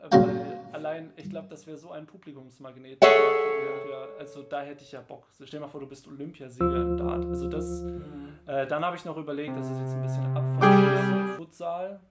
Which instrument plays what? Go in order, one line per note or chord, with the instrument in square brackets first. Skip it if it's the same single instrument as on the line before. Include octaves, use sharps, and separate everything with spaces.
[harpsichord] F#2 A#2 C#3 F#4 F5 G5
[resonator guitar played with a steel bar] G#4 A4 C#5 E5 F#5
[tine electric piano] D2 F3 F4 C5 E6
[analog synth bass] C3
[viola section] G3 [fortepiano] G#4 G5 D6